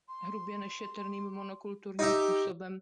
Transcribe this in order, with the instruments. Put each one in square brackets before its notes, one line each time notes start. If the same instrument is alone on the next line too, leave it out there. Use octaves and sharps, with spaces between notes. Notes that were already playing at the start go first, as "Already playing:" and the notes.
[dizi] C6
[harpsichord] D#4 E5 [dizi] G4